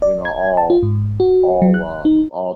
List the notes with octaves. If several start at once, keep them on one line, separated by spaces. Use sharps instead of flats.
D5
G#6
A5
F4
G#2
F#4
F#3
F#6
D#4